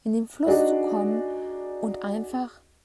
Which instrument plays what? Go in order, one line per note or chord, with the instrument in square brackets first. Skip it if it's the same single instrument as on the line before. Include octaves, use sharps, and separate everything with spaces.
[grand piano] D4 D#4 F#4 G#4 D5 D#5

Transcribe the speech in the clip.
In den Fluss zu kommen und einfach